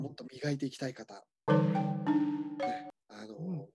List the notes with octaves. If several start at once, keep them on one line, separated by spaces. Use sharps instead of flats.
D3 E3 G3 D#4 B4 C#5
G5
D4 D#4
C#5 F#5